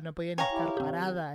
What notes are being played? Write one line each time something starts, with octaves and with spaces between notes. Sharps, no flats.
C#5 F5 G5 G#5 A#5
E4 G4
G2 C3 C4 G4
D#3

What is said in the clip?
no podía ni estar parada,